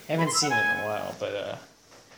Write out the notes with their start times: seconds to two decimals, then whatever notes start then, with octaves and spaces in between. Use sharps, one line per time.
0.18 B5
0.26 C6
0.34 E6
0.42 F#5
0.50 G#5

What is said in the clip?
I haven't seen it in a while, but uh,